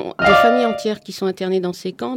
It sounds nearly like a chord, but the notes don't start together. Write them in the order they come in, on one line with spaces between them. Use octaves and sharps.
F6 D#5 F5 D5 D6